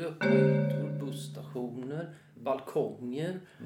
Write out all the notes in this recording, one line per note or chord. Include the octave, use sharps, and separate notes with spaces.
D3 G#3 A#3 G4 C5 C#5